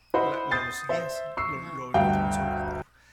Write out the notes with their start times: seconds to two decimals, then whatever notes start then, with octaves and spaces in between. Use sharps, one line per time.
0.14 E4 C5 D#5 F#5 B5
0.51 D#6 G6 A6 C7
0.89 C5 E5
1.37 C#6 E6 C7
1.94 G1 D2 G3 F5 G5